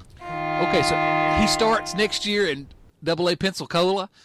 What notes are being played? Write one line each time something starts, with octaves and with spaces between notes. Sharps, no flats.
D#3 F4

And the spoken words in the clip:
Okay, so he starts next year in Double A Pensacola,